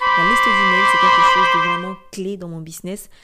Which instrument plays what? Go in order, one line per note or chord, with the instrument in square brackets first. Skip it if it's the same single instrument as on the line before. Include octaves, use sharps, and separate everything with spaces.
[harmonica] C5 B5 D6